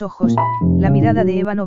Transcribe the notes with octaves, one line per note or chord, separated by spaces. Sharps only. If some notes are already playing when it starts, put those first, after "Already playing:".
A#2
B5
F1
C#3
G#2
F#3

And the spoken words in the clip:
ojos, la mirada de ébano